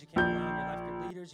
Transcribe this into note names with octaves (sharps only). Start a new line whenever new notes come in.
A#1 G6